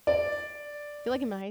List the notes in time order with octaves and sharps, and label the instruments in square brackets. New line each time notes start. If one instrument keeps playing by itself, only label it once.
[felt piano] D5